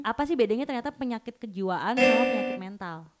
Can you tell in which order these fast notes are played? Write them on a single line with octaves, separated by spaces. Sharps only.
B3 C4 D4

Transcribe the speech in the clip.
Apa sih bedanya ternyata penyakit kejiwaan sama penyakit mental?